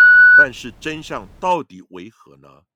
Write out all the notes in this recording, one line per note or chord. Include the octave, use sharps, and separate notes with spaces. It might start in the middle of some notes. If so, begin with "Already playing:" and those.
Already playing: F#6